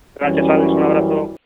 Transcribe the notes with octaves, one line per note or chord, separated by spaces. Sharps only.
F#2 E3 G3 C#4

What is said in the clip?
Gracias, Alex. Un abrazo.